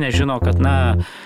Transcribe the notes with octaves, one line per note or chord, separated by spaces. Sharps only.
F2
F2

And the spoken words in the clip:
nežino, kad, na,